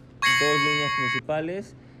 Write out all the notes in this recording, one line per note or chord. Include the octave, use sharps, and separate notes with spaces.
C#6 G#6 A#6 C7 C#7 F#7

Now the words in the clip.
Dos líneas principales,